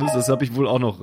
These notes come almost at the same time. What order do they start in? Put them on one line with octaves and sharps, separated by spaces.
A5 G#5 D#5